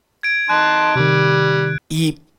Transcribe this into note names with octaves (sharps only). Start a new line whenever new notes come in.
G#6 D7
D#4 A5 C6 F#6
C3 D#3 G3